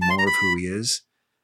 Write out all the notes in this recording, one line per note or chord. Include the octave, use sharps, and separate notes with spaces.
A5
C6
A#5
B5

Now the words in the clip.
more of who he is,